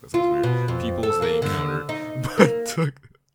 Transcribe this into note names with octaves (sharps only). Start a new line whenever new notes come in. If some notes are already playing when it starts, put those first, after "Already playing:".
F4
B2
F2
A4
A#3
D3
D#4
A#3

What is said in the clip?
That sounds weird. Peoples they encountered, but took